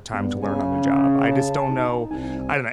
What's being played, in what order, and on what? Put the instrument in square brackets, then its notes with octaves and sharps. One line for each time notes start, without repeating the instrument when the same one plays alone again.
[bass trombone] G2 [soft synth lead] B3
[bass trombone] C#3 [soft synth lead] G#5
[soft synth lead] C#4
A5
D#4
[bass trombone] C2 [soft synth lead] G#5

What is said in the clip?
time to learn on the job. I just don't know. I don't know.